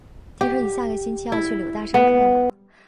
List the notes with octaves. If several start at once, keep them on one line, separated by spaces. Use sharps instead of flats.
G4
E4
B3